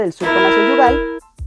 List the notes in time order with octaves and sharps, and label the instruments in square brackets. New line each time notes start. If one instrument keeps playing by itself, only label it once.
[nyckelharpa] E4 A#4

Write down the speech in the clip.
del surco nasoyugal,